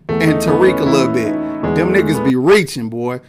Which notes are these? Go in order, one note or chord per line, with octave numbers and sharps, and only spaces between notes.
E2 A3
D#4
E3 B3
C#4
E3 E4
D#4
E2 G#3
A3
G#3
B3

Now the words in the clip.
and Tariq a little bit. Them niggas be reaching, boy.